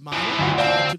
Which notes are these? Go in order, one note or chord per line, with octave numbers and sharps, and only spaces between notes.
E3 F3
D2 F4 F#4
C4 D5 F5 A5